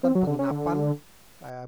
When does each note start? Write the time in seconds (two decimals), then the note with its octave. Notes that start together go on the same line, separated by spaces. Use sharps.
0.03 C4
0.15 F#3
0.27 D3
0.39 C#4
0.51 D3